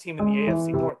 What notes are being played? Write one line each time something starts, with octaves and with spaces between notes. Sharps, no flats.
G#3
E3
C3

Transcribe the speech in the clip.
team in the AFC North.